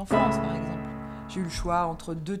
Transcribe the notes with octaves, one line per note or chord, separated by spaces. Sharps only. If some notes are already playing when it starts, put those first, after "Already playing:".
C#2 A2 G#3 D#5 E5 B5